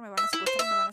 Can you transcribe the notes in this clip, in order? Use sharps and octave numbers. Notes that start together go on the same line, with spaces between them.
E5
E4
C5
E5